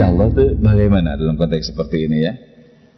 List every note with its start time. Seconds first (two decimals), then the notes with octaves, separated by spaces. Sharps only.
0.01 A#1 D#2 C4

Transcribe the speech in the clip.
Allah itu bagaimana dalam konteks seperti ini ya?